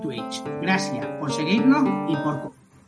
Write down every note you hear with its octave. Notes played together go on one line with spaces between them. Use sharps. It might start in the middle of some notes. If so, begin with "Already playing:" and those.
Already playing: A3
C4
D3
G3
C#3
A#3
D3
G3
D#4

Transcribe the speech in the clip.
Twitch. Gracias por seguirnos y por,